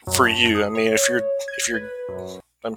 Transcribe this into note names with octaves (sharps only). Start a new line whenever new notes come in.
F#2
A5
D#6
C#5
G#6
B4
F#2